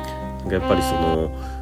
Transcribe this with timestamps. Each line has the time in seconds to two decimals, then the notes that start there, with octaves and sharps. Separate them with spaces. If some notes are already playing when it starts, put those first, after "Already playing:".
Already playing: D#4
0.60 C4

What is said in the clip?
なんかやっぱりその